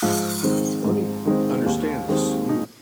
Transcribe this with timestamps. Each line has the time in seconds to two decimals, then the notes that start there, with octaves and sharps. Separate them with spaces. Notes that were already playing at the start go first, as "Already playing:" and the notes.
0.02 G#2 F3 F4
0.43 D#3 G#3 C4
0.84 G#2
1.25 D#3 G#3 C4
1.66 D#2
2.08 D#3 G#3 C4
2.49 D#4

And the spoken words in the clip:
Let me understand this. You've